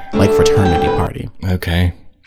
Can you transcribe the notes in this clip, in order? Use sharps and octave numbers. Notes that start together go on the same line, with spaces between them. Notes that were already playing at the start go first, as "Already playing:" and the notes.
Already playing: G5
D2 D3 A3 D4
D2 D3 G3
G5
G5
B4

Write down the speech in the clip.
like fraternity party, Okay.